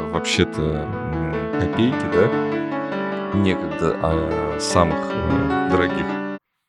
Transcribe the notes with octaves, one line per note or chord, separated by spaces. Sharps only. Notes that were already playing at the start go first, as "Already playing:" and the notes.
Already playing: A3
B3
E3
A2
F#4
B3
E3
A3
D3
G2
D4
A3
D3
E4
C#4
G3
G3
E4
C#4
D4
G3
A2
A4
D4
G3
C#4
G3
C#3
F#4
C#4
G3
D4